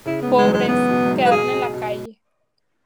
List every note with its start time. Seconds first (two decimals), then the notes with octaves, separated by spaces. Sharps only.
0.06 C#3 E4
0.22 B3
0.27 G#2
0.38 G#3
0.43 E2
0.48 F#2
0.53 G#3
0.68 F#2 B3
0.89 B2
1.06 F#2
1.11 G#2
1.26 B4
1.31 B2 G#4
1.53 B2
1.74 B2